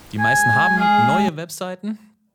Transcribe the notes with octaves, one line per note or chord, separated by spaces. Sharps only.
G#3 G#5
G#4 F5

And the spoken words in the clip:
Die meisten haben neue Webseiten,